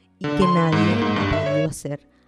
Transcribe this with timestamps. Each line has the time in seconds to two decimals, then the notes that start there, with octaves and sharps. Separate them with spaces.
0.24 D3
0.42 C6
0.57 B4
0.72 G#2
0.90 A#3
1.01 G#2
1.16 G2
1.33 E5
1.46 C#5